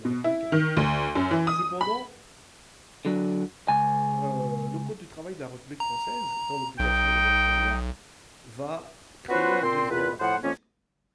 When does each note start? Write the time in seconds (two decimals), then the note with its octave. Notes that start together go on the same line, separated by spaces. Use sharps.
0.05 B2
0.24 E4
0.52 D#3
0.77 D2
1.15 F#2
1.31 E3
1.47 D#6
1.81 B5
3.05 D3 F#3 D4
3.68 C#2 G#5
5.80 A#5
6.80 B1 D#4 G5
9.29 B3 C#4 F4 F#4 B4 C5
9.62 A#2 C4 C6
9.90 E2 A#2 F4 B4
10.20 A2 F3 F4 C5 F#5
10.43 F2 F3 A#3 C#4